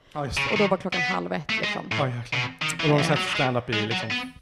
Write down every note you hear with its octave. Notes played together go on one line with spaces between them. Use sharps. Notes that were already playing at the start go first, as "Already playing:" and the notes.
C#3
D#3
B3
A3
G#3
A2
B2
D#3
E3
E3
F#3
G#3
G#3
F#3
B3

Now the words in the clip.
Ja. Och då var klockan halv ett liksom. Ja, jäklar. Och de har Eh. sett stand-up i liksom,